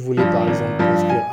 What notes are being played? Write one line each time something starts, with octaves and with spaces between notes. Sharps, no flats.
G2 F3
G#1
G2 F3
G#5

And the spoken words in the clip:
voulez, par exemple, construire